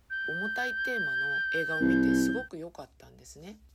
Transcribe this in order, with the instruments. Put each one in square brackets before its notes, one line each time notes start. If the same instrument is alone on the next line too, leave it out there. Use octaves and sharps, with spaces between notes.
[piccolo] G6
[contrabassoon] C2